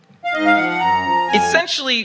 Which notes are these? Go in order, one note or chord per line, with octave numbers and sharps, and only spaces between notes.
F5
G#2 D#5
F5
F3 F#5
F#5
F#2 A#5
F3
F2 G#5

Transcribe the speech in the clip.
Essentially,